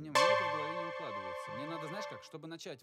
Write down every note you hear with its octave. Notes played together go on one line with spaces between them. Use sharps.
C5 D5 A5 C6 C#6